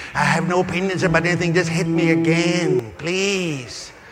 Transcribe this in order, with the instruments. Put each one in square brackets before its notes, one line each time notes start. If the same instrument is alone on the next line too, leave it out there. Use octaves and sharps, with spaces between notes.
[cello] F#3
[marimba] E4
[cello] E3 [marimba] D4
[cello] E3
[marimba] E4
D4
E4
F#4